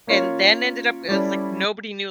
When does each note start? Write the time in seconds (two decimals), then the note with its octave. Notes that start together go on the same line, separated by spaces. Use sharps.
0.07 A#3 C#4 F4 C#5
1.09 G3 C#4 E4 A4 D5